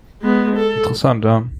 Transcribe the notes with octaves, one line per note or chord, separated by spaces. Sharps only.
G#3 B3
A4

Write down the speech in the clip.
Interessant, ja.